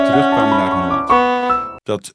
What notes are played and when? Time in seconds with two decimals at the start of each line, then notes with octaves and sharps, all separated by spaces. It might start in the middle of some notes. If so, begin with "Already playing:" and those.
Already playing: C#4 D5 E5
0.13 F#5
0.32 A5
0.52 B5
0.72 C#6
0.90 D6
1.10 B3 C#6
1.50 E6